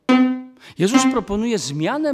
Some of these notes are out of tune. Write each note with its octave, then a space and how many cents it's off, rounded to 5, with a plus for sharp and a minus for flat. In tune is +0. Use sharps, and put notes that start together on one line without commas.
C4 -40
C4 +0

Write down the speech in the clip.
Jezus proponuje zmianę